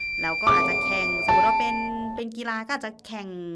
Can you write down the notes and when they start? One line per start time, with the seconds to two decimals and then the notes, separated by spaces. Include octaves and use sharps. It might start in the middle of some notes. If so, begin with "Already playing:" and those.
Already playing: D7
0.47 D6
1.28 A5